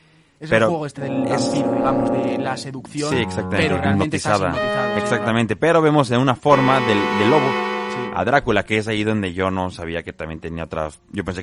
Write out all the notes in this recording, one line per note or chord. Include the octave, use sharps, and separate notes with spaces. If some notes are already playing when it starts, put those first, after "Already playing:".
G2 A#2 C4 C#4
F#2
F2
G#3 D#5
G#3 F#4 G4 A4 B4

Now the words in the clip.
Es Pero el juego este del es- vampiro, digamos, de la seducción, sí, exactamente, pero realmente estás hipnotizada. hipnotizado. sí, exactamente, pero vemos de una forma del, del lobo. Sí. a Drácula, que es ahí donde yo no sabía que también tenía otras, yo pensé